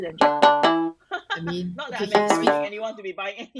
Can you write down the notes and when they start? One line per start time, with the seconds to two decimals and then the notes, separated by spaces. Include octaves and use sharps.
0.21 D3 D4
0.42 D3 D4
0.63 E3 E4
2.15 G#3
2.30 E3
2.47 D3